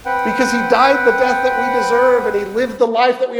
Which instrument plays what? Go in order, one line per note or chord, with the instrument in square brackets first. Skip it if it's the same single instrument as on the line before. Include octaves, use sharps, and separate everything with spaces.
[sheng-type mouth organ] C4 B4 F#5 G5